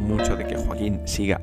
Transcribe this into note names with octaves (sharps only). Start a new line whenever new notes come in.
A#3 F4 D5 D#5 F5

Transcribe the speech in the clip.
mucho de que Joaquín siga